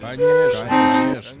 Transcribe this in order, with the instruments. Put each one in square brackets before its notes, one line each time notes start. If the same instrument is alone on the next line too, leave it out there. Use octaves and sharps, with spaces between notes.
[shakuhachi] B4
[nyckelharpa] C4 D#4 [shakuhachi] A5